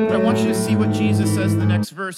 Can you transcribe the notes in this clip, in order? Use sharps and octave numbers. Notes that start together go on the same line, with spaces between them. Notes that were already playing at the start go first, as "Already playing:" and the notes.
Already playing: A3
F#3
A2
A2
G#2
E3
G#2
E3
G#2
G#2